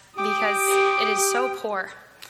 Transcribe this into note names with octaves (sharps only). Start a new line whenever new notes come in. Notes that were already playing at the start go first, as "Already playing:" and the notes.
G4 G5 D6 D#6 D7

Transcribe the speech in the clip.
because it is so poor.